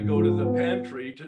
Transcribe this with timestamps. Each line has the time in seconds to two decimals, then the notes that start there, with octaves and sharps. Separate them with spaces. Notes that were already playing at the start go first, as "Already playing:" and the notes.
Already playing: G#2
0.15 F3
0.43 B3